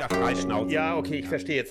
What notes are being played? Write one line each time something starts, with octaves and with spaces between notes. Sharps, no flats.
F#2 G4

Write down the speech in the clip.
ja frei schnauzen. Ja, okay, ich verstehe jetzt.